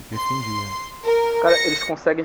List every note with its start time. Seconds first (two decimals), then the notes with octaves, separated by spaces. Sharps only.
0.15 C6
1.03 A#4
1.49 A#6 C#7